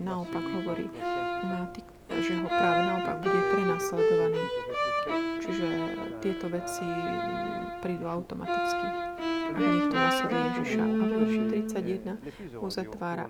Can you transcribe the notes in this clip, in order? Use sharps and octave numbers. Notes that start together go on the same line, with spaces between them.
E4
F4
E4
F4
G4
A4
B4
D5
E4
E4
E4
F4
F4
E4
D4
C4
B3
A3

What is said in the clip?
naopak hovorí, že ho práve naopak bude prenasledovaný. Čiže tieto veci mm, prídu automaticky ak niekto nasleduje Ježiša. A vo verši 31 uzatvára